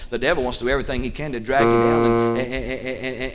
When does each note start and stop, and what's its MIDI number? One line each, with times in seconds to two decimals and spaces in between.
1.59 2.46 46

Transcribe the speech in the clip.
The devil wants to do everything he can to drag you down and and, and,